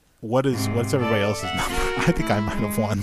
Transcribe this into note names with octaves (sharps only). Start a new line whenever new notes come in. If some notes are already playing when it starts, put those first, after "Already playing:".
G#2 C3
A4 D5
E5 F#5
F#4 A#4
A3 E4
G#3